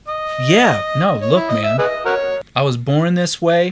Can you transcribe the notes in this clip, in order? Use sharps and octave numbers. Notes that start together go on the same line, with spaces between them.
D#5
C#5
E4
D#5
E5
G#4 B4 D#5
F#4 A#4 C#5